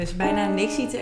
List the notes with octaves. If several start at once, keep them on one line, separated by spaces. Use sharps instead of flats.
D4 D#4 G#4 A5 E7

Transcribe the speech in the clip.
Dus bijna niks ziet er